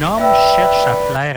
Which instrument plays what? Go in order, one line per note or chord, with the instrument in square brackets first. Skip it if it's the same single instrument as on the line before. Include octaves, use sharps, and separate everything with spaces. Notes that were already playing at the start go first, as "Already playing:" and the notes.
[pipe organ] B4 D5 [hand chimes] E5 G5 E6